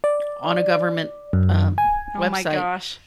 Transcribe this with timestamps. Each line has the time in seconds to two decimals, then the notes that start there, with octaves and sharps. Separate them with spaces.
0.04 D5
1.33 F#2
1.78 G#5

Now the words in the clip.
on a government um, oh website. my gosh.